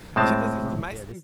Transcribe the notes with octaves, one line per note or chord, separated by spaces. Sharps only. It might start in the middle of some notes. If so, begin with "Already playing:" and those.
A2 G#3 C4 A5